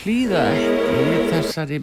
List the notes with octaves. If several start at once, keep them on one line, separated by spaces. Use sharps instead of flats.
G#3 B3 E4 A#4 C#5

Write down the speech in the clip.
hlýða ekki þessari